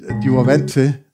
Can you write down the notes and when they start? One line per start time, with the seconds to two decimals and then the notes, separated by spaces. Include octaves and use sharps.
0.10 A#2 G#3
0.27 G#3
0.36 C#3
0.45 F#4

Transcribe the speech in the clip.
de var vant til,